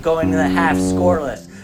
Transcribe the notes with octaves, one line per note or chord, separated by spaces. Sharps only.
F#2
F#2